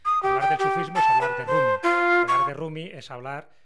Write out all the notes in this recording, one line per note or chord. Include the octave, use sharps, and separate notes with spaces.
D#6
G4
G5
G4
A5
B4
C5
F4
C#6